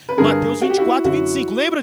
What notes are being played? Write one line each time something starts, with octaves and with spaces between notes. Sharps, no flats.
B4
G2 D3 G#4 A#4
F#4
G4
E4 F#4
F#2 D3 E4 F#4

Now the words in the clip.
Mateus 24 e 25. Lembra